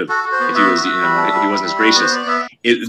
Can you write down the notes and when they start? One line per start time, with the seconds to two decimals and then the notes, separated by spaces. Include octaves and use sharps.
0.09 F#4 A4
0.24 F#4
0.32 C5
0.40 B3
0.55 F#4 E5
0.71 F#4
0.86 F#4
1.02 G3
1.17 D4
1.32 G3
1.48 G3
1.64 G3
1.79 F#4
1.95 B3
2.02 C5
2.10 B3 D5
2.26 B3 E5